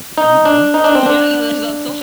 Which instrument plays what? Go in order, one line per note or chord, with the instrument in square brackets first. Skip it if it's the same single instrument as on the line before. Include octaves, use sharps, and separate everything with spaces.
[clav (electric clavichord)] D#4
D4
D#4
D4
C4
D4